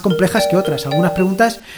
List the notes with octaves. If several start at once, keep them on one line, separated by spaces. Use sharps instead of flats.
A#4
D5 G5
A#4
D5 G5
G4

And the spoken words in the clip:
complejas que otras, algunas preguntas